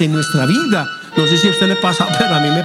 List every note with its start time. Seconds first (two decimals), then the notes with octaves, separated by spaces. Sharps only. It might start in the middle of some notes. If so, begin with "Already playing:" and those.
0.12 E6 F#6
1.12 A#4 A#6
2.06 D#5 F#5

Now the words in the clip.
en nuestra vida. No sé si a usted le pasa, pero a mí me